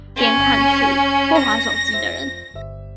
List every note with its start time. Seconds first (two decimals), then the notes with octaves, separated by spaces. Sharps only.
0.16 C#4
1.37 A#6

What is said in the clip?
边看书或滑手机的人，